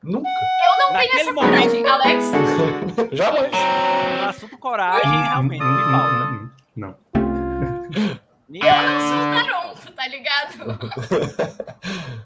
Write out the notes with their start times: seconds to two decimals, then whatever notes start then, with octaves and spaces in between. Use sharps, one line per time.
0.24 F#5
1.40 D3 F#3 G#3 B3 C4 D#4
1.61 A#3
1.84 C#5 D5 C#6
2.04 G#3 B3 E4 B4
2.33 D3 G#3 F#4 A4
3.54 F#3 C4 A#5
4.93 F5 G#5 A5 D6
5.60 F4 A4 D5 A5 D#6
7.15 C2 A3 C4 C#4 F4 G4
8.62 D3